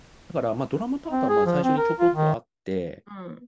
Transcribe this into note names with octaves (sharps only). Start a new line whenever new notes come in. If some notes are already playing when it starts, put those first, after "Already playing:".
C4
G#4
F3
C4
A#4
F4
D#3